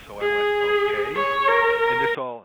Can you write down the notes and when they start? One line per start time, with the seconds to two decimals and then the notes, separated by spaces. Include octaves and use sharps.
0.22 G#4
1.16 C#5
1.48 A#4
1.80 A#4